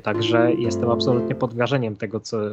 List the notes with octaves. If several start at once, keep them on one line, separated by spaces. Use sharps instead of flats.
A2 E3 D4 F4
G2 A3 C4
F2 G4 C5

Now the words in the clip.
Także jestem absolutnie pod wrażeniem tego, co,